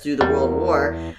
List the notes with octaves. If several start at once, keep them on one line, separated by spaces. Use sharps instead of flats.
E2 G3 A#3 F#4 A#4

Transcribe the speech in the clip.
through the World War,